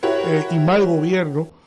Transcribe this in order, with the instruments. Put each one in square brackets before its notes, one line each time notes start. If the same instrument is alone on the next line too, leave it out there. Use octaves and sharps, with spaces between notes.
[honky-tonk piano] E4 F#4 G4 A#4 C#5 F#5